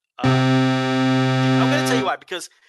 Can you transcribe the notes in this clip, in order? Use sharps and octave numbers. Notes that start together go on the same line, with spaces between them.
C3 C4